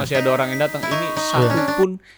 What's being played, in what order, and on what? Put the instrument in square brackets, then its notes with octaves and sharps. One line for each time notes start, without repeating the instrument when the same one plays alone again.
[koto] D#4 [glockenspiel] B6
[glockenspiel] B6
[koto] E4
[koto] D#4 [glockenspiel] C#6
[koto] D#4
[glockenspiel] C#6
[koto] D4
C#4
D4
[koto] D4 [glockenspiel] A6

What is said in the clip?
masih ada orang yang datang. Ini satu pun